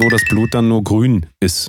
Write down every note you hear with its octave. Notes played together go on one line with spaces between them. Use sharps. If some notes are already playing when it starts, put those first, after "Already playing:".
B6
A6
A#6
E7